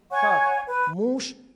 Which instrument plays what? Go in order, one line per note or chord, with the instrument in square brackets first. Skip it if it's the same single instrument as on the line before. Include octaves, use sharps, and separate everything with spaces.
[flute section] C#5 F#5 G#5 C#6
B4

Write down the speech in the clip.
как? Муж